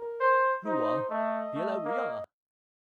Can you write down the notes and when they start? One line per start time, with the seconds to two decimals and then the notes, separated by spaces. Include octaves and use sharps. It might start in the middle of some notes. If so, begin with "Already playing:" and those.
Already playing: A#4
0.20 C5
0.65 D#4 C5
1.09 A3 D#5
1.55 A3
1.85 A#3